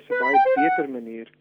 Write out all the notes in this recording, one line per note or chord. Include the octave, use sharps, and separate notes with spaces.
B4
B5
G5
C5
F#5